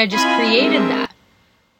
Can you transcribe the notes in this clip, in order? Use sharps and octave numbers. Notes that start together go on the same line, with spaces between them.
C4 E4 F4 D#5 G#5 B5
G3 G#3 C4 D4 A#4 E5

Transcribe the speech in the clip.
I just created that.